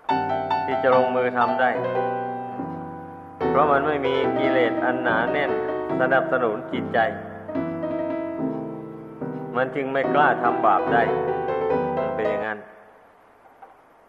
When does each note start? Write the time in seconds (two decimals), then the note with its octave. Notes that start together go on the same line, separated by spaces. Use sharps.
0.09 G2 D#3 G3 C4 F#5 A5
0.29 E5 G5
0.50 F#5 A5
0.71 E5 G5
0.92 B2 G3 B3 F#5 A5
1.41 A5
1.47 E5 G5
1.75 B2 F#3 B3 B4
1.84 C5
1.95 G4 B4
2.58 F#2 E3 B3
3.41 E2 C3 E3 B3 F#4 A4
4.05 B4
4.14 A4
4.23 B2 G3 C4 E4 G4
4.36 D#4
4.44 E4
4.65 E4
4.77 D#4
4.85 E4
5.06 E2 C3 F#3 D#4
5.27 D#4 F#4
5.47 F#4 A4
5.68 D#4 F#4
5.89 C3 D#3 F#3 E4
6.72 G2 E3 A3 C4
7.48 D#4
7.55 F#2 E3 B3 E4
7.83 D#4
7.91 E4
7.99 D#4
8.10 E4
8.38 C3 D#3 A3 C4
9.21 C3 D#3 G3 B3
10.03 C3 E3 G3 B3 D#4 F#4
10.45 E4 G4
10.79 B4
10.86 E2 C3 D#3 F#3 B3 F#4 A4
11.01 B4
11.07 F#4 A4
11.28 G4 B4
11.48 A4 C5
11.61 A4
11.70 E2 D#3 F#3 B3 G4 B4
11.97 C5 E5
12.25 B4 D#5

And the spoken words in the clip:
ที่จะลงมือทำได้เพราะมันไม่มีกิเลสอันหนาแน่นสนับสนุนจิตใจมันจึงไม่กล้าทำบาปได้มันเป็นอย่างนั้น